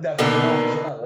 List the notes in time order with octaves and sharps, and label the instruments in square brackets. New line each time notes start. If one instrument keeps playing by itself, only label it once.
[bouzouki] B2 D3 D#3 A#3